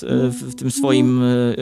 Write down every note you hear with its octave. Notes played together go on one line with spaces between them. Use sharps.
B3
C#4
D4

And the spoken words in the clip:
w tym swoim e,